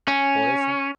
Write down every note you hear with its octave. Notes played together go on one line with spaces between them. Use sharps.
C#4